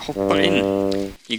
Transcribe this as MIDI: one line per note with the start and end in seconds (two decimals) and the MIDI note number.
0.17 1.04 43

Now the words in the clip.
hopper inn i